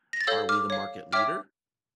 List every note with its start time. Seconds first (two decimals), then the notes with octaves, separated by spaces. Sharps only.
0.13 A#6
0.21 A6
0.27 A4 C#5 F5 E6 G6
0.49 D6 F6
0.70 C#5 F5
1.13 C#5 E5 G5 D6 F6